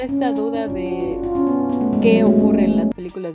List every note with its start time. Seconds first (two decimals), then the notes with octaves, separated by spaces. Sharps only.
0.09 C#4
0.55 D4
0.69 F4
0.86 F#4
1.00 F4
1.12 D4
1.23 F4
1.35 C#4
1.47 B3
1.69 B3
1.81 A3
1.93 G#3
2.04 F#3
2.16 G#3
2.26 A3
2.38 C#4